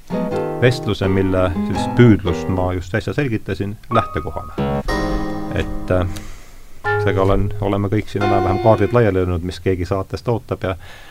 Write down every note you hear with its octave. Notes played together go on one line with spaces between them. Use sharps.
F3 F#3 G#3 B3 G#4 D#5
D#3 F4 G4 A4
A#3 D4 F#4 G4
G#3
G#2 B2 C4 A4 G#5 A5
E2 G4 A#4 C#5
C#6 D#6
C#2
A1 G#2 G3 C4 E4 A#5
G#2 G#4 G#5 F6 A6
F4 F#4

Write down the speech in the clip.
vestluse, mille sellist püüdlust ma just äsja selgitasin, lähtekohana. et äh, seega olen, oleme kõik siin enam-vähem kaardid laiali löönud, mis keegi saatest ootab ja